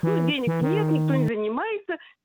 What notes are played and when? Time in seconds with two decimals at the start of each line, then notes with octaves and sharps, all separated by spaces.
0.03 E3
0.47 E3
0.62 D#3